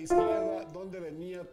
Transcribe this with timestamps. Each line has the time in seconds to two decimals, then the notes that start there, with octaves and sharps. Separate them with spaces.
0.10 F4
0.18 A4
0.25 E4